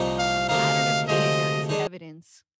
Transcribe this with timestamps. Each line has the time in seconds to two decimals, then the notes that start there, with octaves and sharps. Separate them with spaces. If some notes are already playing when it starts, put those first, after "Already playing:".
Already playing: C2 A#2 F3 C4 D#4
0.19 F5
0.49 D2 C3 D#3 A#3 D#4 F5
1.08 D2 C3 F3 G#3 C4 D#5
1.69 D#3 G#3 D4